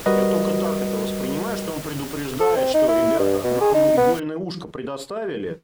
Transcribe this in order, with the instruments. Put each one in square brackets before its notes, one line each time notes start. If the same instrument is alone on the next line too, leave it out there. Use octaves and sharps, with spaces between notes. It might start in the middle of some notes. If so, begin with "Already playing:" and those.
[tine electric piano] G3 F#4 A#4 B4 D#5
[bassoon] A4
C4
D#4
E4
G2
B2
G#4
D#4
B3